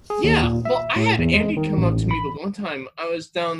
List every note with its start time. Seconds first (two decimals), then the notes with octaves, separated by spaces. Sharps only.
0.10 G#4
0.24 D#2
0.43 A#2
0.65 E5
0.96 A2
1.18 E2
1.34 G#3
1.57 D#3
1.77 A1
2.11 B5